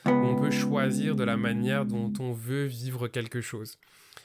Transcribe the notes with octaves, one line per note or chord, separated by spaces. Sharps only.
C#2 B3